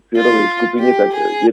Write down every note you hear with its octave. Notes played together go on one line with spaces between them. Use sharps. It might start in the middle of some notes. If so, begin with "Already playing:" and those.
F4
G4
G#4